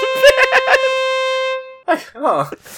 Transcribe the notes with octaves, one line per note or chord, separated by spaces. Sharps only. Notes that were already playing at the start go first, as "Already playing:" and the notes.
Already playing: C5
C5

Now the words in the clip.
of bad." I, huh.